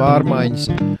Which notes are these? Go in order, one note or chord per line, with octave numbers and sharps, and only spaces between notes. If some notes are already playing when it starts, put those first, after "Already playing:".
C3 D#3 B3 C4
C3 E3 F3 A#3
D3
D1 A1 D3 F3
A2 D#3 G3 D4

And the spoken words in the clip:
pārmaiņas.